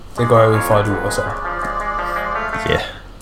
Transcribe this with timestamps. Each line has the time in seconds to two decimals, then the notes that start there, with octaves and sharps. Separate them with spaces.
0.17 G#3 D5
0.36 G#3 F5
0.54 F2 C#5
0.72 D3 B4
0.90 F2
1.08 G#3
1.26 C#3 D5
1.45 F3
1.62 G#3
1.80 G#3
1.98 F3
2.16 G#3
2.35 A3 F5
2.53 A3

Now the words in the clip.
Det går jeg ud fra, at du også er. Ja,